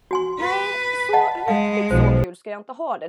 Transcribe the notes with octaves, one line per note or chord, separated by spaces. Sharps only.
F#4 G#5 C6
B4
D#5 F#5 A5
G#3 F5
B1 F3 C5